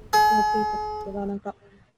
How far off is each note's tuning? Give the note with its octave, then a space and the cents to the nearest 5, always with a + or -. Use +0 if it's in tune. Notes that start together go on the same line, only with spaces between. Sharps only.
G#4 +35